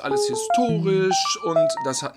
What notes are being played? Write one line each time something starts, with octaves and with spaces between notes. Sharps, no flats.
G#4
A4
F5
E3
G5
D6
E5
A#5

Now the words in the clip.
alles historisch und das hat